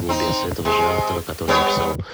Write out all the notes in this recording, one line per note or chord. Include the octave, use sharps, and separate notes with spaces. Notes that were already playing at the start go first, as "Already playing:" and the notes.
C4 D#4
C3 G#3
G3 B3 C#5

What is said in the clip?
небес» этого же автора, который написал